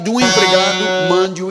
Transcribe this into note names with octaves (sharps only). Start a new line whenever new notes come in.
F#3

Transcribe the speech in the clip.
de um empregado, mande-o